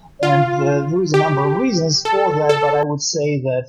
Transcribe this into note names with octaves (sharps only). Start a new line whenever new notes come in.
F4
G4
A4
A4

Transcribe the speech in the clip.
And uh, there is a number of reasons for that, but I would say that